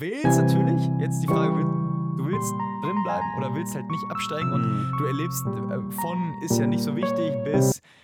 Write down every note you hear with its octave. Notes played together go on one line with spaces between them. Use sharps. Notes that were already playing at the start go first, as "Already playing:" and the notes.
C3 E3 G3 G#5
C#3 E3 G3 C#6
A#2 G3 C6
A#5
C6
A#5
G#5
A#5
A#2 G3
C#6
E6
C3 F3 E6
C#6
A#2 G3
A#5
A#2 G3
C#5
C3 G3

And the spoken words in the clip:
willst natürlich, jetzt die Frage, willst, du willst drin bleiben oder willst halt nicht absteigen und Mhm. du erlebst äh, von ist ja nicht so wichtig bis